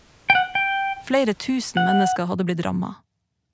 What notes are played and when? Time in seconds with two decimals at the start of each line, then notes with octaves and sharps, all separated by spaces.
0.30 G5
0.35 F#5
0.55 G5
1.77 F#5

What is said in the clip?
Flere tusen mennesker hadde blitt ramma.